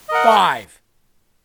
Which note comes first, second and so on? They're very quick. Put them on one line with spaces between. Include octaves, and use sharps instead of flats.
D#5 A#4 F#5